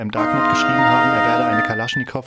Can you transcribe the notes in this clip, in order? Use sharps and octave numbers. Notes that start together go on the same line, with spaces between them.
E2 D#4 D#5 F5 C6
A#5
A6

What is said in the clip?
im Darknet geschrieben haben, er werde eine Kalaschnikow